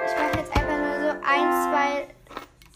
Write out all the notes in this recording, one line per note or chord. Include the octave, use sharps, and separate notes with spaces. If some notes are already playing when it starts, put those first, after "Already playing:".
Already playing: F3 A3 E4 G4 C5
F2 C3 G3 D4 F4
F3 C4 F4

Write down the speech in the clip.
Ich mache jetzt einfach nur so ein, zwei,